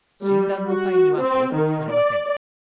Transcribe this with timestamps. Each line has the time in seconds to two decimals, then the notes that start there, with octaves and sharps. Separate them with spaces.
0.25 G3
0.67 F#4
1.18 C4
1.55 D#3
1.91 D5